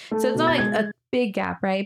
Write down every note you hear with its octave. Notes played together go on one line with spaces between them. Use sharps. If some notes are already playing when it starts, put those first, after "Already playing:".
A3
B2
A6
G#3 G#6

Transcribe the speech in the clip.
So it's not like a big gap, right?